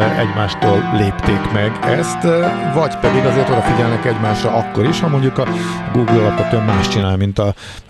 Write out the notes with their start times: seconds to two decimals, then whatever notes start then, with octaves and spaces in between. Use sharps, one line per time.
0.01 G2 D#3 F#3 G5
0.62 A2 F3 F#5
1.23 G2 D#3 G3
1.82 A#2 F3 F#5
2.43 A#2 G3 F5
3.04 F#2 D#3 G3 D#5
3.27 E5
3.39 F5
3.52 F#5
3.65 G#2 E3 G3 G5
4.25 A#2 G3 F#5
4.86 A#2 G3
5.46 A2 F3
6.08 A#2 F3 F5
6.38 E5
6.68 B2 G3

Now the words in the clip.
egymástól lépték meg ezt, vagy pedig azért odafigyelnek egymásra akkor is, ha mondjuk a Google alapvetően más csinál, mint a,